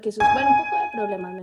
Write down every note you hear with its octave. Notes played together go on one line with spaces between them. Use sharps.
G#5